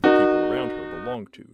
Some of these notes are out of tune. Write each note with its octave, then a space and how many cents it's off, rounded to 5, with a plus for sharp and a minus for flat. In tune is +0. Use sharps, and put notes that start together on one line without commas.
D#4 -30 F#4 +0 A#4 +0